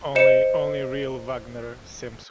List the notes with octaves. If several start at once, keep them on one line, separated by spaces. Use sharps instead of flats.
C5 D#5 C#7 E7